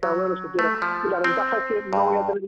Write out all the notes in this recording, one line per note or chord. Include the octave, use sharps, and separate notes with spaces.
F#3
A3
F3
C4
G2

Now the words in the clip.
cada uno de los que quiera. Y la ventaja es que no voy a tener,